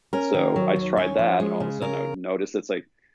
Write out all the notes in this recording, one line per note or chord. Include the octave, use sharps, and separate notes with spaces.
C#4 A#4
D#3
F#3
D#2
C#4
F3
G#3
C#3
C#3 A#4